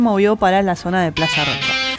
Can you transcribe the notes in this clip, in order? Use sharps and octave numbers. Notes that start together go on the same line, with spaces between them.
B4
C#3
C4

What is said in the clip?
movió para la zona de Plaza Rocha.